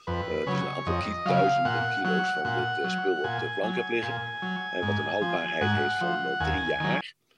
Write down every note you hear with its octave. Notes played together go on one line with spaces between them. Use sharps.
F2 B4
C#3 F#3 C#5
F2 D#5
C#3 F#3 F5
A#2 F#5
F#3 F#5
A#2 F#5
F#3
A#2 G#5
F#3 G#5
A#2
F#3
G#2
F3
G#2 F#5
F3
D#2 G#5
D#3 F#3